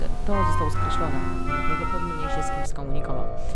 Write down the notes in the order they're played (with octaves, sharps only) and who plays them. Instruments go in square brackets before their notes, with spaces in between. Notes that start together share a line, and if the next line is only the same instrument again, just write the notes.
[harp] F#2 A4 C7 [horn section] D#4 [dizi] C6
[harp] F2 F#6 [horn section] G#2 B2 [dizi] E6
[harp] F3
[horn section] D4
A#4
[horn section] C#4 [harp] G5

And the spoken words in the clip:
To zostało skreślone. Najprawdopodobniej się z kimś skomunikował.